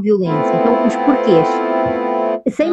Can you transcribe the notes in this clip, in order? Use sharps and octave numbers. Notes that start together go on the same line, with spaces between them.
A3 B3 C4 E4 F4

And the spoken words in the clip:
violência? Então, os porquês. Sem